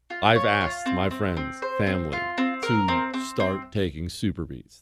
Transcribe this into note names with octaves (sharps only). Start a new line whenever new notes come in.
F4
C#5
F4
C4
C4
C4
C5
C4
F4
C4
A#4
C4
C4
C4